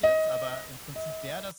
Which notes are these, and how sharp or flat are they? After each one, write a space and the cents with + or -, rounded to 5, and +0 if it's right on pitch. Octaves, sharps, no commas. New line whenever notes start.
D#5 +20
D#5 +45